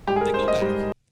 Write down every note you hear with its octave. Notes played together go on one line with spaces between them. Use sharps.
G#2 G3 G4
G#4
A#4
C5
D#5
G#2 G3